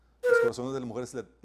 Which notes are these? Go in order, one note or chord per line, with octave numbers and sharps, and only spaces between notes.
B4
A#4